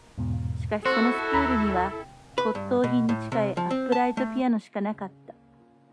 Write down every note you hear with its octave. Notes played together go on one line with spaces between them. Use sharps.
E2 G#2 B2
C4 E4 F#4 A4 C5
D#2 A#5 B5
B4
G2
B2
A2
C3
F3
C4
A5
A3